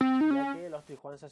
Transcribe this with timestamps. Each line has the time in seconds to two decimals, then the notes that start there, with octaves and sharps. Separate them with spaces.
0.01 C4
0.21 D#4
0.31 C#4